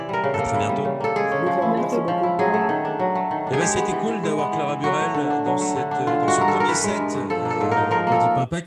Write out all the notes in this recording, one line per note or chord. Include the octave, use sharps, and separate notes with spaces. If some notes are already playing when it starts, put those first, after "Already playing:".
Already playing: C3 E3 D5
G3 A#4
C#3
A4
A#3
E3
G3
C#3
A#3 A4
G#3 G#4
C#4
F3
E4
G#3
C#4
F3
E4
F#3 G#4
A3
D#3
D4
F#3
A3
D#3
D4
G#4
G#3 G4
B3
E3
E3
G#3
B3
E3
E3
F#3 F#4
A3
D3
D4
F#3
A3
D3
D4
E3 F4
G#3
F#4
G2 A#4
A4
G2
A#4
E3 B4
G#3
G2
G2
F3 A4
A#3
A4
G#2
A#4
D#4
F3 A#4
A#3 A4